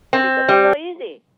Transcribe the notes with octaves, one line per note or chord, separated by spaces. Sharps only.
C4
G3